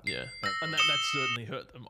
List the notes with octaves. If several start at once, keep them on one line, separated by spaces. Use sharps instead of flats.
C7
E6 A#6
D#6 C#7 E7 F7 G7